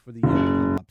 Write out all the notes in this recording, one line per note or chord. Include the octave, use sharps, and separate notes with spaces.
F#1